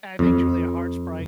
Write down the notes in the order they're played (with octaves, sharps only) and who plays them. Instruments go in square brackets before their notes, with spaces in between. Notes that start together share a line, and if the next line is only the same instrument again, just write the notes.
[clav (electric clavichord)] F2